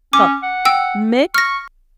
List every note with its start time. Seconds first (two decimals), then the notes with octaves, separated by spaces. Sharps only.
0.13 C#4 D6
0.43 F#5
0.65 G5 E6
1.35 C#6 F6 A#6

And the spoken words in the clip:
Enfin, mais